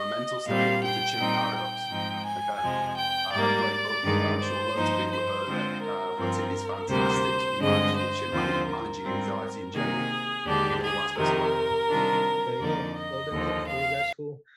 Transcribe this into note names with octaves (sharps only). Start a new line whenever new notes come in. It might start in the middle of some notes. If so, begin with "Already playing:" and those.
Already playing: D#5
A#2 G3 C4 F5
G5
A#2 G3 C4 D#4
G5
G#2 F3 G#3 C4 D#4
G#5
F2 C3 F3 G#3
G5
G#2 G3 A#3 D5
G2 D#3 G#3 D#4
C5
G2 F3 A#3 D#4
C5
D3 G#3 C4 F4
A#4
G2 F3 C4 F4
D2 C3 G3 A#3 C5
G2 D3 G#3 C4 D#5
C5
D#2 D3 F3 C4 F4
A#4
G#2 G3 C4 F4
C3 D#3 A#3 G#4
D#2 D3 G#3 D4 G4
G#4
F2 C3 D#3 A#4
C3 D#3 G3 D4 F4
F2 D3 F3 A#3 D#4 D5
D#5
D#2 D3 F3
F5